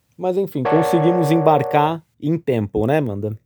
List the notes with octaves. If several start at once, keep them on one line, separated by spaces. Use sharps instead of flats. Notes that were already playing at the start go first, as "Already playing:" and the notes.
A#4 C#5 D5 F#5 A5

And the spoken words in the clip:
Mas enfim, conseguimos embarcar em tempo, né, Amanda?